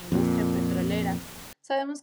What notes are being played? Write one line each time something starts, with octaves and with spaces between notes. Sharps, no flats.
F2 A#2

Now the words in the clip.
industria petrolera, sabemos